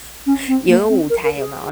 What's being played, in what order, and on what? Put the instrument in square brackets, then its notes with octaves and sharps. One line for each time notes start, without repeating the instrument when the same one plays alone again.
[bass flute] C#4
C4
A#3
C4
A#4
A#4
G#4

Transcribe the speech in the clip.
有个舞台有没有？